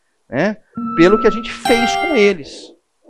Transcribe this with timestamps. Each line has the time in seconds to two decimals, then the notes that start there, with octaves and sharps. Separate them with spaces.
0.77 A#3 E6
1.65 G4 F5 G5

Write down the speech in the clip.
né, pelo que a gente fez com eles.